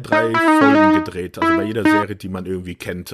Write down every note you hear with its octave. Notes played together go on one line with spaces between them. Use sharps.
D#4
E4
D#4
C#4
D#4
E4
D#4